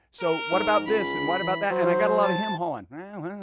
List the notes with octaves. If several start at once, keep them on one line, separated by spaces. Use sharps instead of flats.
A#4
G#2
C#2 G#4 B5
E3
F#3 C5
A5